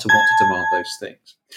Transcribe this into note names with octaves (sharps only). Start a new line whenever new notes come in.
A5 G#6